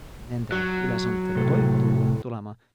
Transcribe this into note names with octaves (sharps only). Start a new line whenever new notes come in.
F#3
A2 C3 A4